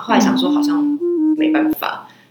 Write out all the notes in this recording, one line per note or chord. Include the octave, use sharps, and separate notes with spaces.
C4
D4
F4
D#4
D#4